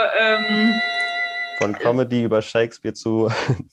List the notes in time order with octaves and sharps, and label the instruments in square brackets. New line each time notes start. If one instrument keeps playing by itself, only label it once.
[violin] F5 B6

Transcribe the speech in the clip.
ähm, von Comedy über Shakespeare zu